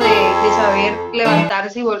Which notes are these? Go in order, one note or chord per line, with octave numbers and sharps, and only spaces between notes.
F2 G#4 A4
E3 D4